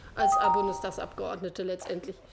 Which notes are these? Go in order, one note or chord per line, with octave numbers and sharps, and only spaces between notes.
G5
D#6
A#5